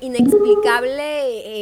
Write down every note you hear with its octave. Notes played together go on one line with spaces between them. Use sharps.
B3
C#4
G#4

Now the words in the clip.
inexplicable.